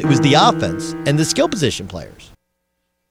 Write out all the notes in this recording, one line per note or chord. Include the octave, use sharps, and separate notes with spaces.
D#3 E3